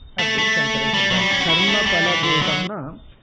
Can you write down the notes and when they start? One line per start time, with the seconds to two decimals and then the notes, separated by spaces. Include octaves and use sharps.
0.19 A3
0.38 A3
0.94 G3
1.11 F#3
1.18 G3
1.30 C#4
1.40 F#4
1.50 E4
1.59 C#4
1.68 A3
1.86 G3
2.05 E3
2.23 D3
2.42 F#3